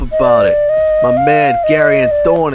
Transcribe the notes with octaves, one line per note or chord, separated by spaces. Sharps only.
D#5
D5
D#5
F5
D#5
D5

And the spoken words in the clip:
about it. My man Gary and Thorne